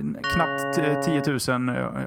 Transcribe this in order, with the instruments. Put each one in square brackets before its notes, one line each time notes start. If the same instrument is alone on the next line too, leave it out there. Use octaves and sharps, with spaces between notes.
[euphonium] C#3 [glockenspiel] C#6 F#6 A#6 F7